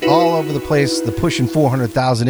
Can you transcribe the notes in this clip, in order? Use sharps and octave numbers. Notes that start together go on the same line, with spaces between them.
D#4 E4 F#4 B4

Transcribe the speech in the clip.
all over the place. The pushing 400,000